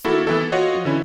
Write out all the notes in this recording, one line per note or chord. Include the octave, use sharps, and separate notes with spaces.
A#3 E4 F#4 A4
E3 B3 E4 A4
F4 F#4 C#5 D#5 F#5
D3 C#4 E4